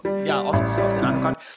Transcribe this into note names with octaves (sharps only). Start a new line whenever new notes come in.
G3
G3
A1
G3
C3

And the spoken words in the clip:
ja oft auf den Eindruck hat.